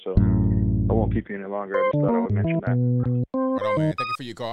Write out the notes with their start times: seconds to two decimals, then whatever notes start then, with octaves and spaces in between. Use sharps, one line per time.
0.17 A1 F#2 A2
1.74 C5
1.93 D3
2.09 A#3
2.30 G#2
2.44 E3
2.67 B2
3.06 B2
3.34 C4
3.61 C5
3.77 D#3
3.98 D#6